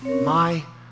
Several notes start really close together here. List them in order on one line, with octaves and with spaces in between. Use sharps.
C4 C#5 A#4 C#4